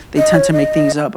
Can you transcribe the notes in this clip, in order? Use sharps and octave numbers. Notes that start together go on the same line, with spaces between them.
D#5
C#5
D#5